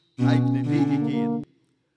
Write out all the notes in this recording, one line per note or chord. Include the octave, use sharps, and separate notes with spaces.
B2 C#4
C#4
D3 D4
C#4
C#4
A#3
A#3